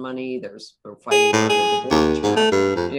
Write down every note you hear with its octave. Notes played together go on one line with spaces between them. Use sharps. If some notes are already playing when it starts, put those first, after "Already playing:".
G#4
A2
G#4
D#2
G#2
A3
G2
F2